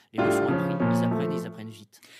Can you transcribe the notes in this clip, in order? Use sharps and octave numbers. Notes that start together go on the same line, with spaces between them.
A2 G3 D4 F4
C#3 F3 C#4
A#2 F3 C#4
F3 A3